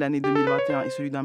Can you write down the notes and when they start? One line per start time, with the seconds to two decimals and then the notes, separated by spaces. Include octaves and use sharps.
0.24 G4
0.35 A4
0.47 B4
0.58 C#5
0.70 C5